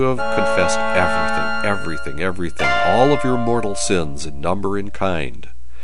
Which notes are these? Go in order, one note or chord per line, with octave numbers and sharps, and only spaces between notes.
A3 C#5 G#5 F6
D5 F5 C6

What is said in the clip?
have confessed everything, everything, everything, all of your mortal sins in number and kind,